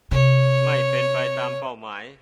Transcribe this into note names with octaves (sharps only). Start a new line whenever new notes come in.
C3 C#5